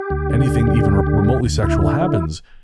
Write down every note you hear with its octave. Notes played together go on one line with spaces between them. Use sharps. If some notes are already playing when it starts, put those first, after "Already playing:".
Already playing: G4
D2
D3
D2
D3
D2
D3
D2
D2
D2 E4
D3
D3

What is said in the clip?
anything even remotely sexual happens